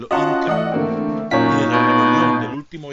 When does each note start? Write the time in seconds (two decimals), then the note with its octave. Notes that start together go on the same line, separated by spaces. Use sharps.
0.11 C#4 F4 F#4 D#5 F#5 A5
0.47 E3 A3 D5 D#5 F#5
0.72 D3 A3 A#3 C4
1.31 F#2 A#2 D#4 F4 C#5 B6
1.72 B2